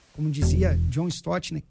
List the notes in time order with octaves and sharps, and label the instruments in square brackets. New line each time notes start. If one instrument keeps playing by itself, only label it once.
[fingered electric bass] E1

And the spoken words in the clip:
Como dizia John Stott, né?